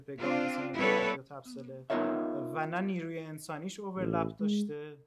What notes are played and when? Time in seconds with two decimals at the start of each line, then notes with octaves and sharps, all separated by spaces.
0.19 C4 D4 F4
0.77 G3 B3 E4 A4 B4 C#5
1.90 B3 D#4 F4 A#4 C#5 E5
3.97 A1
4.40 G#3